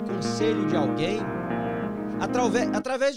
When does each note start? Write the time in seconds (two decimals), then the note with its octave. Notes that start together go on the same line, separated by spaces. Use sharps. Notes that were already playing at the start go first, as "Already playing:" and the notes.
Already playing: G#3 A#3
0.09 A#2
0.25 A#2
0.40 D#4
0.56 G#3
0.71 A#2
0.88 A#2
1.04 A#3
1.18 C2
1.35 F3
1.50 A#2
1.66 A#3
1.82 G#3
1.97 D#4
2.14 A#2
2.29 C4
2.45 G#3
2.60 D#4